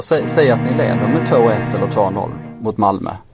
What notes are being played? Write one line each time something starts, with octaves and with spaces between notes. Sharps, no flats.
B2 D#3 A#3